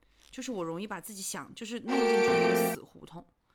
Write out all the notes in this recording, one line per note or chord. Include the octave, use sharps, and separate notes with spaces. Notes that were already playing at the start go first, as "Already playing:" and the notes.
A#3 F#4 G4 A4 G5 D7
F3 A3 C4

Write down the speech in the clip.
就是我容易把自己想就是弄进去一个死胡同，